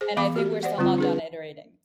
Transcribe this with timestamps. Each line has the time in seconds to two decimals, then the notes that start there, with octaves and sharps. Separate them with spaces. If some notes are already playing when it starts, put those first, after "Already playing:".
0.01 G#4 C5
0.17 E3 B3 F5 B5 D6
0.36 F#4 G4
0.63 C5 D5 F#5
0.78 D3 G3 C4 F4
0.98 D4 G#4 B4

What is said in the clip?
And I think we're still not done iterating.